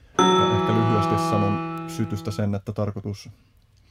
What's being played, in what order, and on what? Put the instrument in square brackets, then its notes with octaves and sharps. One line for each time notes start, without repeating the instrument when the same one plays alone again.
[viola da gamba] E3 [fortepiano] F#3 [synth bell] E6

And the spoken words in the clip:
Ja ehkä lyhyesti sanon Sytystä sen, että tarkoitus,